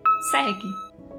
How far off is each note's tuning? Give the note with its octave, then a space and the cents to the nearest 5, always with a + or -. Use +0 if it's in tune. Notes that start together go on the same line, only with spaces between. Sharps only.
E6 -30